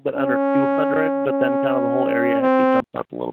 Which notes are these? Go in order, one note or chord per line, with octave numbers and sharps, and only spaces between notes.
C#4
C#4
C4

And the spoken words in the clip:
bit under 200, but then kind of the whole area, it jumps up a little